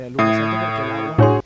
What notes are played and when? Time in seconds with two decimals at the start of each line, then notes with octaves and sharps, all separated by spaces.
0.19 A2 E5 D#6 C7
1.18 A2 D4 F#4 G#4 C#5 C6